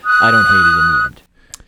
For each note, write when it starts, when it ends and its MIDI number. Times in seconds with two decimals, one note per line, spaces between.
0.05 1.03 87
0.05 1.03 90